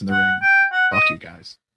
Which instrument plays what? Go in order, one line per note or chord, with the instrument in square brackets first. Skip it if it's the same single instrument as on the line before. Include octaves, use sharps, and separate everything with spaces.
[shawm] F#5
G5
F#5
D#5